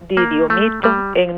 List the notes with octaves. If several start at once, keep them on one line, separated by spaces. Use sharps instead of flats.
A#3
A3
G3